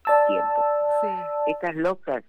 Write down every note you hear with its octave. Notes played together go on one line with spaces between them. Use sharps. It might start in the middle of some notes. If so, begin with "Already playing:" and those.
D5 A5 E6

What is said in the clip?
tiempo. Sí. Estas locas